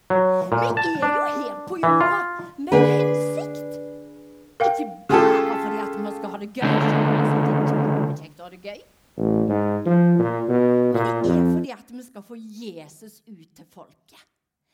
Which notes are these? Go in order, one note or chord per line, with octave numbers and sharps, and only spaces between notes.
F#3
A#2
A5
D4
E3
F4
D3 A#3 D4 G#4 B4 F#5
A#4 F5 G5
C#3 F4 G4 A4
C#2 D3
A1
G#2
F3
A#2
B2
A#2
F2